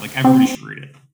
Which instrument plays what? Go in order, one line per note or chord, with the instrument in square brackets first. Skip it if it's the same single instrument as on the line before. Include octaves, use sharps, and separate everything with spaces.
[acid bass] C4